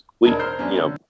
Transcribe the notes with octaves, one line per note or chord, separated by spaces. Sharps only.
E1 D4 D#4 A#4 A5 G#6
C5 A#5 F6 G6 C7
F#2 B3 C#4 D4
D3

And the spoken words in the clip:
complete, you know,